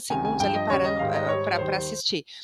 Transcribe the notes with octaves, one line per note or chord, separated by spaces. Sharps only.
C#2 C3 D#3 G3 G#5
G#5
G2 F3 G5
D#5
D#2 C#3 G3 C#5
D#5
G#2 D#3 G3 F5
D#5
G#2 G3 C#5
D#2 D#3 G3 C5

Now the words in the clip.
segundos ali parando para para assistir.